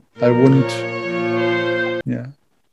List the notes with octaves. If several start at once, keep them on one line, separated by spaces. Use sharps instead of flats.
A#2 F3 A#4
C#5
A#2 F3
C5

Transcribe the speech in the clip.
I wouldn't. Yeah,